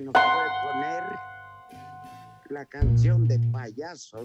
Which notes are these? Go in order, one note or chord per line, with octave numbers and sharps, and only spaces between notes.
F#5 C6
A#2